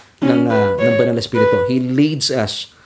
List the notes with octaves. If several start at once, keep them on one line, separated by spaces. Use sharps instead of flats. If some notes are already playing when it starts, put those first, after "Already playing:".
C#4
B4
C#5
B4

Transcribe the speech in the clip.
ng, uh, ng banal na spirito. He leads us.